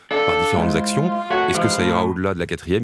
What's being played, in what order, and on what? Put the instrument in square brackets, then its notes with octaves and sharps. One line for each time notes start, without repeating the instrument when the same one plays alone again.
[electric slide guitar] D4 D5 F5 [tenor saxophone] A4
[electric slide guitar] G#3 E4 C5 [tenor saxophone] F4
[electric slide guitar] A3 C#5 F#5 [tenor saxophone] F#4
[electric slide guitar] E3 G#3 [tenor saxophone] F3
[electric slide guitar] A2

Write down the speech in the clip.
par différentes actions. Est-ce que ça ira au-delà de la quatrième?